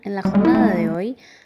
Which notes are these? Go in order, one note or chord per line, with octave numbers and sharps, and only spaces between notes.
G3
G#3
E4
A3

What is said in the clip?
En la jornada de hoy